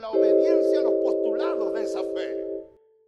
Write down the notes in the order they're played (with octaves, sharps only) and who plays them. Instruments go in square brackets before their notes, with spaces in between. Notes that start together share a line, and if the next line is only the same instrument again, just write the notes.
[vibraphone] E4 G4 A4 C5 C#5 D#5